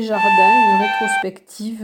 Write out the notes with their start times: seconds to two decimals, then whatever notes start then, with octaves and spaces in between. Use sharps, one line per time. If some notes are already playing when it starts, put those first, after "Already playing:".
0.14 A5
0.81 G5